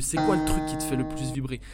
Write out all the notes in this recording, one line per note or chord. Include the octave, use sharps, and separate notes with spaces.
D#3